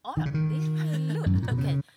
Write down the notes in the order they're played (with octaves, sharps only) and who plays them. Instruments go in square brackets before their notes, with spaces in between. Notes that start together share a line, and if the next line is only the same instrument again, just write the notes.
[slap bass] D#3
C#3
D#3
F#2
G#2
A#2
B2
C#3